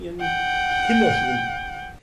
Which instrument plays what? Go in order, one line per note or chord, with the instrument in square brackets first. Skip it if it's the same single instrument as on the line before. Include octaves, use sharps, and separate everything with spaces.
[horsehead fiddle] F#5 G5